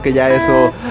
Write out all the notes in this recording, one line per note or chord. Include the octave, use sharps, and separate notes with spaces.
E4